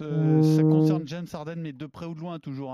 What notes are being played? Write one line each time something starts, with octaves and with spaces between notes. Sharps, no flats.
D#3